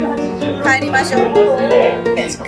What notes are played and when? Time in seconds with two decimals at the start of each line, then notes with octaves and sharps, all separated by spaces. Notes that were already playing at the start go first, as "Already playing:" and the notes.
Already playing: A#3
0.17 F#3 D4
0.41 G#2 D4
0.64 G#2 D#4
0.82 D4
0.88 F#3
0.99 F4
1.12 A#3 F#4
1.35 F3 G#4
1.58 A#3
1.71 B4
1.82 F3
2.05 A#3 A#4